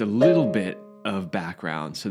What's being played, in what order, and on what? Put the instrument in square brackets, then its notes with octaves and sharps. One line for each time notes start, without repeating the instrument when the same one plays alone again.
[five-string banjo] G#3 C#5 D#5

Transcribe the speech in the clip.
a little bit of background so